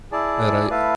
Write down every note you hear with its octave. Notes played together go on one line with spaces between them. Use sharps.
E4 G#4 D5 A5
A3 E4 B4 F5 A5